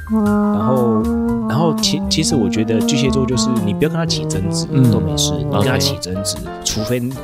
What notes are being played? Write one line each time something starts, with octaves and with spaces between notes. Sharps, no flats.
A3
G#3
A3
A#3
A3
G3
A#3
A#3
A3
A3
F3
E3
D#3
E3
D#3
D3
C#3